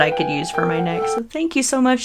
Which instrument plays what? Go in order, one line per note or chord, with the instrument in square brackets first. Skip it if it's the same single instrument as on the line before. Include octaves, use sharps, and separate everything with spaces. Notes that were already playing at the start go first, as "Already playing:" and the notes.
Already playing: [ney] B4 [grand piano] F5
[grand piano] G5
G#5
[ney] A#4 [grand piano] G5
[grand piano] F#5
[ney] A4
[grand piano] G5